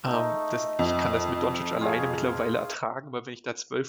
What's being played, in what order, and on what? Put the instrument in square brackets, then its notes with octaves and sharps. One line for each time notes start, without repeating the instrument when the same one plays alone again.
[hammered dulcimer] A3 D#4
[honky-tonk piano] F2
[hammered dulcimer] F4 G#4 C#5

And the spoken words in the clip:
Ähm, das, ich kann das mit Doncic alleine mittlerweile ertragen, aber wenn ich da zwölf